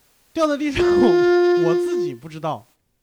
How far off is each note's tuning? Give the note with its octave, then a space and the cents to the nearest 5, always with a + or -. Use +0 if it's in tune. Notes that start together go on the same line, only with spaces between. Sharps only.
F4 +15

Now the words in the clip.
掉在地上，我自己不知道。